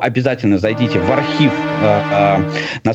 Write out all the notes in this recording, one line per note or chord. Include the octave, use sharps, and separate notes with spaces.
D#3 D4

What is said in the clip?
обязательно зайдите в архив э, на